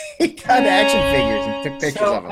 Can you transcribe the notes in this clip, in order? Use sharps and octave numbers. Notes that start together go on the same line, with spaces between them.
C#4 A#5